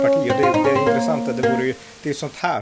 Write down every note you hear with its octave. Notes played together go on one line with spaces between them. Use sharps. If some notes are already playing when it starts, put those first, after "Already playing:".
Already playing: C#4
C4
F4
D#4
C#4
C4
A#3
A#3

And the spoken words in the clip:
parti och det, det är intressant att det vore ju, det är sånt här